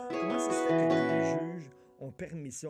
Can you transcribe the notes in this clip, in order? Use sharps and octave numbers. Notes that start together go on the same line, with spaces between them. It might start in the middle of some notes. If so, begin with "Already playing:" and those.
Already playing: B3
E4 G#4 C#5
B3
F#4 B4
E3
C#4 F#4 B4
E3